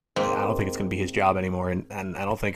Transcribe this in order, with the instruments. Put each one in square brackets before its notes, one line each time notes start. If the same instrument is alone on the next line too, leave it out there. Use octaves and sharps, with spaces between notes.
[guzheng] G#2 A#3 C4